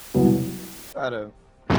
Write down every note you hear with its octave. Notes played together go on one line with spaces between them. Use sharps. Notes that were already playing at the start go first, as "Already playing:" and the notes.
C2 B2 F#3 B3 E4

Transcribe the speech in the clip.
Cara,